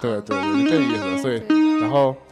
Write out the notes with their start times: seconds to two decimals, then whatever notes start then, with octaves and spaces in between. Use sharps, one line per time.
0.31 C#4
0.43 D#4
0.54 C#4
0.66 D#4
0.77 C#4
0.89 D#4
1.02 C#4
1.50 D#4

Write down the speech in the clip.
对对对，就这意思。所以然后，